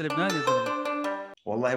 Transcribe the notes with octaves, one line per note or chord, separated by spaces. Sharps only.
D4
A4
C5
D4
D4
G3